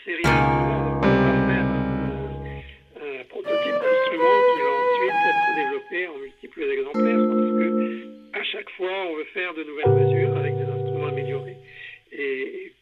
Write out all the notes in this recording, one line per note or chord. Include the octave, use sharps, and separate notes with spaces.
C#2 B2 D#3 A#3 D#7
C3 G3
D5
C5
B4
B4
G#5
A3 D4 F4 A#4 C5 E6
A2 C#3 G4 A#4 B4 F#5